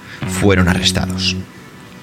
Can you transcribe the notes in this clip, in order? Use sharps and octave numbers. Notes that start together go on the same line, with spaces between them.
C2 F#2